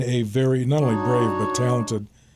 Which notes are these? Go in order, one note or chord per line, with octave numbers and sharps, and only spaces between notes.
D4 D#4 F#4 C#5